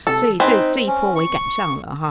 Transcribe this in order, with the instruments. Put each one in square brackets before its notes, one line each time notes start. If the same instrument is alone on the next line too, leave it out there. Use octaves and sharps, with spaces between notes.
[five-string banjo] A4
[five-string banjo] C4 B4 G#5 [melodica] D#4
[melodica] C#4
C#6